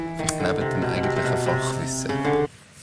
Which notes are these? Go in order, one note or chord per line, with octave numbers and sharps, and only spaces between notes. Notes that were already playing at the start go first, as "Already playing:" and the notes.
Already playing: E3
D#3
D3
C3
B2
B2
C3
C3
B2
C3
C#3
D3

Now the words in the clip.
Vielleicht neben dem eigentlichen Fachwissen?